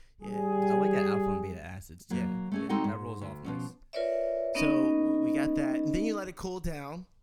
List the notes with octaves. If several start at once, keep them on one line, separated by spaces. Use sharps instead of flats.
G3 G#4
F#3 A#3
A3 C#4 G#4
G#3 C4 D#4 F#4 A4 F#5
G#2
D2
B2 F3 C#4
F4 A#4 B4 C#5 D5 E5
A#3 B3 C#4 D#4 A#4 D#5